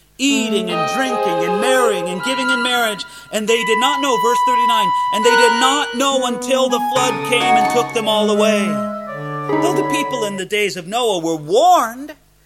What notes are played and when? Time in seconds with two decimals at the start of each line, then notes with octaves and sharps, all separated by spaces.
0.29 A3
0.69 D#5 G5
1.09 G#4 C5
2.16 B5 F6
3.48 B5
5.23 A#4 F#6
6.12 B3
6.70 G#5
6.96 C#3 A4 A#4 D#6
7.40 D#4 F#4 C#5
7.61 A5 C#6
8.03 G#3 D5
8.35 D#5 E5
9.07 D3 C#5 D5
9.49 D#4 G#4 B5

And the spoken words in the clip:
eating and drinking and marrying and giving in marriage. And they did not know, verse 39, and they did not know until the flood came and took them all away. Though the people in the days of Noah were warned,